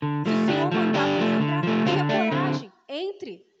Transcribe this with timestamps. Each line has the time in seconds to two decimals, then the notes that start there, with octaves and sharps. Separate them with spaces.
0.02 D3
0.26 F3 A3
0.48 D3 D4 G4
0.71 F3 A3
0.94 D3 D4 G4
1.18 F3 A3
1.40 D3
1.63 F3 A3
1.86 D3 C4 F4
2.09 A3 D4
2.32 D3 C4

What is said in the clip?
Se o Senhor mandar entrar, tenha coragem, entre.